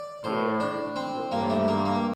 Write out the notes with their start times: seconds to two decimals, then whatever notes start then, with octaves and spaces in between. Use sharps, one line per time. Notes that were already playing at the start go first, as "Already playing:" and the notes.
Already playing: D5
0.24 A2 C5
0.60 D4
0.96 C4
1.32 G2 A#3
1.50 A3
1.68 A#3
1.85 A#3